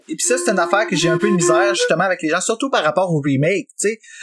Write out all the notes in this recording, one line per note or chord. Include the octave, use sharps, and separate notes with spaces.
F4
D4
F4
F4
F4
B4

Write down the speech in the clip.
Et puis ça, c'est une affaire que j'ai un peu de misère, justement, avec les gens, surtout par rapport au remake, tu sais.